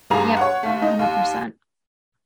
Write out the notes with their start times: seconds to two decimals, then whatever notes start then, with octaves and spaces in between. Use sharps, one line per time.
0.10 G1 D#2 G#4 A#5
0.37 C#5 F#5
0.63 D#2 A3
0.82 D#4
0.99 D#2